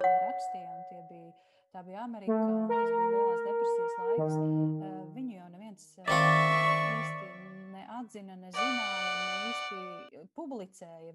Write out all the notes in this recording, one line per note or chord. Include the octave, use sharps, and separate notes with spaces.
C#5 F#5
A3
A#4
D#3
D#3 C4 F4 D5 E5 C#6
D5 F#5